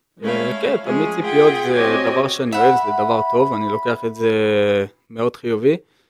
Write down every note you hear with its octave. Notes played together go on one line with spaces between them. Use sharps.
G#3 A3 C#4 E4 F5
F3 G#3 A3 C#4 G#4
F4 G#4 E5 F#5 G5
C4 F#4 G4 C#5 D#5 G#5
E5 F#5 B5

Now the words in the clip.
אה, כן, תמיד ציפיות זה דבר שאני אוהב, זה דבר טוב, אני לוקח את זה מאוד חיובי.